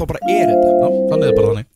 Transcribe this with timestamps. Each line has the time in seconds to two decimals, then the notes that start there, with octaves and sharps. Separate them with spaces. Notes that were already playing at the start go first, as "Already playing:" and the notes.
0.21 G3 A#3 D4 F4 F5
0.36 E5
0.51 C5
0.80 G3 C4 E4
1.11 A#4
1.24 A4
1.38 A#4